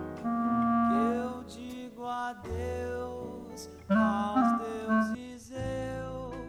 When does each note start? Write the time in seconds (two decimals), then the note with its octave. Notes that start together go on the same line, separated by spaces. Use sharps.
0.24 A#3
3.90 G3
3.95 A3
4.35 C4
4.41 A#3
4.88 A3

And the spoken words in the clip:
que eu digo adeus aos deuses, eu